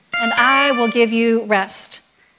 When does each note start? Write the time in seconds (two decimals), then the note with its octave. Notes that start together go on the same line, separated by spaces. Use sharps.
0.14 F5
0.37 D5